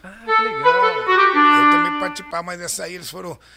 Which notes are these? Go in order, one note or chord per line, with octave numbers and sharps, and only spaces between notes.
A4
B4
A4
F#4
G4
D4